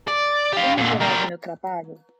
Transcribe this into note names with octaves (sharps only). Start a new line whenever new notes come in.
D5
G4 F5
A#2 D3
G3 A#4